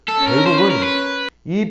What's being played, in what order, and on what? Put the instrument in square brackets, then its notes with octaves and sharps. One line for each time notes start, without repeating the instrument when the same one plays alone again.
[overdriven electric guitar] A4
[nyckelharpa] C#4
[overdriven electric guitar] A#4
C5
B4
A#4
B4